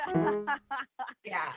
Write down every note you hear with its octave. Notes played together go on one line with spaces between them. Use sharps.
F#4
E3
G#3